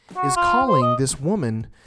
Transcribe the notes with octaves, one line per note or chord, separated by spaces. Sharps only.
F#4
F4
C5
D#5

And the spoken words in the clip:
is calling this woman